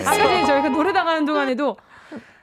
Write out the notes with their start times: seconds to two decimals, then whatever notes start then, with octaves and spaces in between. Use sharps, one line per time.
0.11 G#4 G#5
0.43 A#5
0.73 B5
1.34 G4